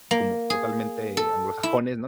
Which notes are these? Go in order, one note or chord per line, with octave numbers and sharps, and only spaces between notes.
A#3
G#4
A4
E4